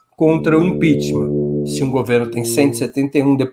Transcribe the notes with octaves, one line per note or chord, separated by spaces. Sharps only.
D2
A#2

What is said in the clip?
contra o impeachment. Se um governo tem 171